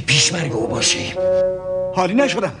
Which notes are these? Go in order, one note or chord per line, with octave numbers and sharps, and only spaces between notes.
D#3
F3
E3
D#3
E3
F#3
F3
F#3
F#3
F3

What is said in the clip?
پیشمرگ او باشی. حالی نشدم.